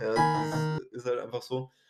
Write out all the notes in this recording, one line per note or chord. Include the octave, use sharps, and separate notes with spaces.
D#3 G#5 B5
D#3
D#3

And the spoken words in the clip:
Ja, das ist halt einfach so.